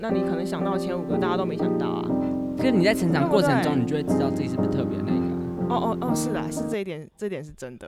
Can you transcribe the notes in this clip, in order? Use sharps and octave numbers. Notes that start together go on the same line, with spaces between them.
F3 C4 G4 D5
F3 C4 G4 D5
A#2 F3 G#3 D#4 G4
A#2 F3 G#3 D#4 G4
F2 C3 G3 C4 D#4
F2 C3 G3 C4 D#4
D3 F3 C4
D3 F3 C4
G2 F3 C4 D#4 G#4
G2 F3 C4 D#4 G#4
F2 C3 F3
F2 C3 F3
D#3 A#3 D#4
A#3 D#4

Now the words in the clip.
那你可能想到前五个大家都没想到啊。可是你在成长过程中，你就会知道自己是不是特别的那个啊，哦哦哦，是啦，是这一点，这一点是真的。